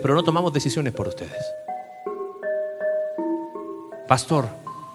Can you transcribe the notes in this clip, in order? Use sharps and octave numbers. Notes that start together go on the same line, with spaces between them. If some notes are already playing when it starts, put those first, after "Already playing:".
Already playing: C5
E4
E4
C5
D#5
F#5
G4
D#5
D#5
E4
G4
E5
E5
C6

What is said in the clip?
pero no tomamos decisiones por ustedes. Pastor,